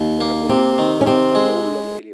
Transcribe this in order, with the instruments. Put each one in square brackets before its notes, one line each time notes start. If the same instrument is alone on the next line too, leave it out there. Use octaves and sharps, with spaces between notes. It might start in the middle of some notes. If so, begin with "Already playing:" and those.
Already playing: [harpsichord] D#2
A#3
[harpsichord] C3 [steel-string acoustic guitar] C4
[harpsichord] D#3
[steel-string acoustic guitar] C#4
[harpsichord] C3 [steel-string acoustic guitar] C4
[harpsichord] G#3